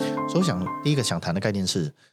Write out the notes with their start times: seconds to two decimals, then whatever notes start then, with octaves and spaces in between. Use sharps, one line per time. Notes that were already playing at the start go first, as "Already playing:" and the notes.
Already playing: D3 A3 C4
0.17 C6
0.41 D6
0.66 C6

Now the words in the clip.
所以我想第一个想谈的概念是，